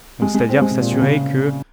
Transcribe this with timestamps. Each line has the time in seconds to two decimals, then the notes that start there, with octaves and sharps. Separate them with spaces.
0.22 G#3
0.34 G#3
0.49 C4
0.62 G#3
0.71 C3
0.81 A#2
0.92 C3
1.02 C#3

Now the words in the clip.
c'est-à-dire s'assurer que